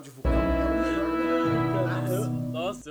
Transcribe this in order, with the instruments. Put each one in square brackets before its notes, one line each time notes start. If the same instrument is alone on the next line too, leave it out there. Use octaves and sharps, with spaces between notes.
[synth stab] B1 [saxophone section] E3 E4 [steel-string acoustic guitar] C#4 D#4
[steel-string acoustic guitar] B2 D#3 D5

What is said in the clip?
de vulcão. É o melhor do melhor. Ai, cara, eu- nossa,